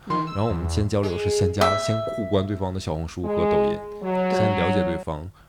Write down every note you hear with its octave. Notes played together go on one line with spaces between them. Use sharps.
D#3 C6
E6
E2
G#3
E5
G#3
F#3